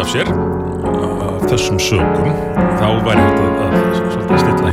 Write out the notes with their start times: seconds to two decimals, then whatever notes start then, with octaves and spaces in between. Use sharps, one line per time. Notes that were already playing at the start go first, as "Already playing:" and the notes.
Already playing: A2 F3 B3 F4 G#4
0.26 F1 F2 C#3 F#3 A3
0.84 F#1 F#2 C#3 F3 G#3
1.41 F#2 D3 F#3
1.99 F2 D3 G#3
2.56 G#1 F#2 F3
3.14 A2 G#3 C#4 F4
3.71 F#2 F3 A3
4.29 F2 C#3 F#3 B3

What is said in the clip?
af sér af þessum sökum þá væri hægt að, að, að stilla